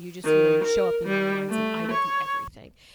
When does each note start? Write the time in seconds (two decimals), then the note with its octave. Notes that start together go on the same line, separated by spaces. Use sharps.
0.24 D#3
0.64 A#4
1.05 G3
1.50 A3
1.91 C#5